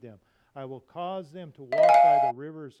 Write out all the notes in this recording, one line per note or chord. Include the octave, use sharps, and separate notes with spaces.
E5
D#5
F5
G#5
F5